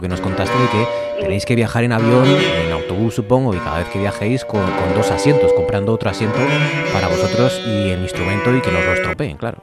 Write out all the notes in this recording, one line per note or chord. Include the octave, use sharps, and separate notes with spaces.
F#2
G2
A#2
C#3
B2
F#3
E3
A#2
A#2
G2
F#2
G2
G2
A#2
C#3
D3
E3
F#3
F#3
E3
F#3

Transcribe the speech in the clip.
que nos contaste de que tenéis que viajar en avión y en autobús, supongo, y cada vez que viajéis con, con dos asientos, comprando otro asiento para vosotros y el instrumento y que no os lo estropeen, claro.